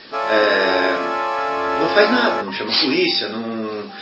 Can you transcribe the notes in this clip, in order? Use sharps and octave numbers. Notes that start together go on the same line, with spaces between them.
C#4 F4 A4 D5 E5 G#5